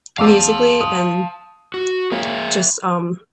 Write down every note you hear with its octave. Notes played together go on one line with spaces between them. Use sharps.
E2 F5 A5 D6 E6
D#6
F#4
A#3 G#4 C#5 E5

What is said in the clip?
musically and just um